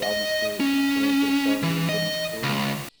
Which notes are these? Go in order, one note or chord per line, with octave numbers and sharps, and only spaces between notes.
D#5
C#4
E3
D#5
C#2